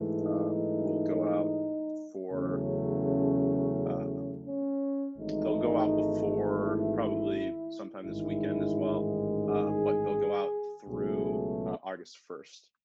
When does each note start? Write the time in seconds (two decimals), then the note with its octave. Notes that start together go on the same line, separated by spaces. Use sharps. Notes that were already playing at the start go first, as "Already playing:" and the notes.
Already playing: G#2 E3 A3
0.18 D#4
2.32 E2 C#3 F#3 A3 C#4
3.03 C#4
4.45 C#4
5.17 G#1 G#2 E3 A3 D#4
6.60 E4
8.03 A1 G#2 D#3 G#3 E4
9.45 G#4
10.88 C#2 B2 F#3 A3 G#4